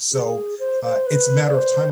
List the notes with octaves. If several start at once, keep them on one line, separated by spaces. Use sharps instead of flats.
G#4
C5
C5
B4
D5
C5